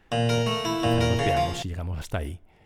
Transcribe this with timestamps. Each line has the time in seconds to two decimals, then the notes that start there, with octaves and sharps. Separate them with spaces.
0.12 A#2
0.29 A#4
0.47 A3
0.65 E4
0.83 A#2
1.01 A#4
1.19 C#3
1.37 F3